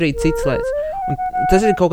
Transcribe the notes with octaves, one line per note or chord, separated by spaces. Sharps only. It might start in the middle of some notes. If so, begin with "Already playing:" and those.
A#4
C5
A#4
C5
D5
D#5
G5
F#5
F#5
F#5
F#5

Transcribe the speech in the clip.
arī citas lietas. Un tas ir kaut